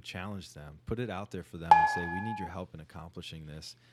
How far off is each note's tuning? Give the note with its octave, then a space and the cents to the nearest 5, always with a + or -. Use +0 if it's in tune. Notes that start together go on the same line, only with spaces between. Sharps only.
G#5 +35